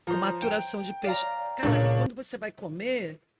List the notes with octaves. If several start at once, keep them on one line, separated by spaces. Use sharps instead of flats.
F3 C5 A#5
G5
D5 F5 A#5
C#2 A#2 D4 C#5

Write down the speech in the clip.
Com maturação de peixe. Cara, e quando você vai comer,